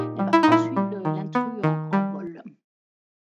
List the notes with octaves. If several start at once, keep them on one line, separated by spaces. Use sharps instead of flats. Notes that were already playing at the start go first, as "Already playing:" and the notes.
Already playing: A#2 D#4 G4
G3
E4
D#4
A#2 E4
G3
D#3
B3
D#3
G3